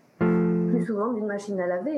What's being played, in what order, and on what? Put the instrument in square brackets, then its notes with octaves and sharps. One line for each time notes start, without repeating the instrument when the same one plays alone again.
[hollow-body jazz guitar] F3 A3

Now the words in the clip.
plus souvent d'une machine à laver.